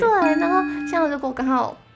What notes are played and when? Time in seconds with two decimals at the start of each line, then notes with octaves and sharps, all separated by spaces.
0.22 D4 G#6 D#7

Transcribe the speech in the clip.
对，然后像如果刚好